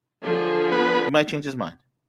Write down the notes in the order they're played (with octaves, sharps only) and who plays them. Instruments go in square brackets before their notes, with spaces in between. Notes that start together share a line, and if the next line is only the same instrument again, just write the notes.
[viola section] D3 F3 G#4
[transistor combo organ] B3 B4